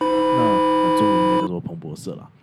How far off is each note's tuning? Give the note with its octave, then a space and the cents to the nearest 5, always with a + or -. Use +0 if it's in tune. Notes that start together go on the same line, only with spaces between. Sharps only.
D#4 +25 C5 -40 B5 +0